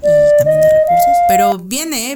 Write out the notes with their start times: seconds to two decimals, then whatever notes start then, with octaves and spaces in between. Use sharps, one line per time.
0.04 D5
0.46 D#5
0.87 F5